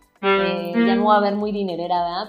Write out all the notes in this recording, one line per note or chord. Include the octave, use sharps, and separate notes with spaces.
G3
A#3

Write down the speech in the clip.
eh, ya me voy a ver muy dinerera, ¿verdad?